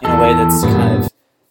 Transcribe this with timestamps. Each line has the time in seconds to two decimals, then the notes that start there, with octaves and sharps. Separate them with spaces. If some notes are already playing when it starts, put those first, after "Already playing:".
0.05 E2 A4
0.63 G2 A#2 B3